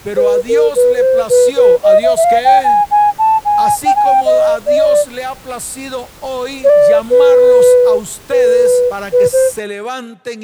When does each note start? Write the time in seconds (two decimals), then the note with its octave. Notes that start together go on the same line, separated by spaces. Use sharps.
0.16 C5
0.21 B4
0.49 A#4
0.76 B4
0.96 B4
1.02 C5
1.30 B4
1.56 B4
1.83 D#5
2.03 E5
2.17 E5
2.24 F5
2.45 G5
2.64 G#5
2.91 G#5
3.19 A5
3.45 G#5
3.86 G5
3.96 G#5
4.05 G5
4.26 D#5
4.66 D5
4.76 D#5
4.86 D5
6.64 C#5
6.69 D5
7.10 B4
8.32 B4
9.13 B4
9.33 C5